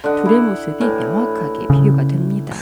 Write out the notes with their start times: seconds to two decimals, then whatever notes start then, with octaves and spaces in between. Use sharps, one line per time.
0.04 D3 D#5 F#5
0.25 E4
0.81 A2 E3
1.70 C#3